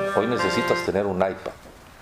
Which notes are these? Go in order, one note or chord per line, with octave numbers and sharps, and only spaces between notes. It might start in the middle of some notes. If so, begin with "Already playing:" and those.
Already playing: G3
F3